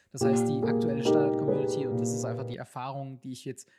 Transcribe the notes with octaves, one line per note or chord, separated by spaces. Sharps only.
A#2 G4
A#3 G#4
D#4 G4 A#4
G3 G#4 B4
A#2